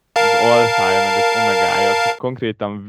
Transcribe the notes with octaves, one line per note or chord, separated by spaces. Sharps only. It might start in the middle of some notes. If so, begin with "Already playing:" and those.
A#4 F5 A5